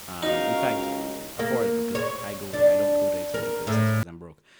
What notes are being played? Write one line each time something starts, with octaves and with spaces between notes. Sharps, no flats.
C#2 D#4 F#4 A#4 F5
A#3
C#5
D4
A#4
A2